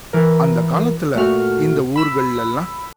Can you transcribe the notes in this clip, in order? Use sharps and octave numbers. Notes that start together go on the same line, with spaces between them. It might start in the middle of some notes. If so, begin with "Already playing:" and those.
E3 A#4
A#2 A3 F#4 F6
B5 E6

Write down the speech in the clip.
அந்த காலத்துல இந்த ஊர்கள்லாம்